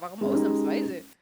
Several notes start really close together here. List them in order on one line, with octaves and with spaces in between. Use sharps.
G#3 C#4 G4 D#4